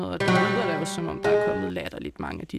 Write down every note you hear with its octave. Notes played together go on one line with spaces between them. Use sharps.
G3
F#3
G3
G#3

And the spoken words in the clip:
noget, og det lyder da jo som om, der er kommet latterligt mange af de